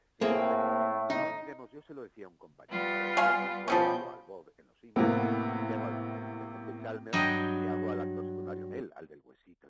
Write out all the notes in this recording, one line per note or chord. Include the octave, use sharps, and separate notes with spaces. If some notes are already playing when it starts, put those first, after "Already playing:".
A2 A#3 C4 G#4 E5
D#4
G3 B3 F4
F5 G#5 C6
B2 F3 G3 B3 C#4 G6
A2 C3 A#3 B3
G2 F#3 D#5 G5